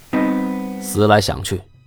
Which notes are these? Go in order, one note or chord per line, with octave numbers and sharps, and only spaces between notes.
G3 B3 C4 D#4 B4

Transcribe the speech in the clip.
思来想去，